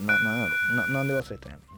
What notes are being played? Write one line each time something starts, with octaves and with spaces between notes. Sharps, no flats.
F#6 D7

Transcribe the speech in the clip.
ななんやろ。ななんで忘れたんや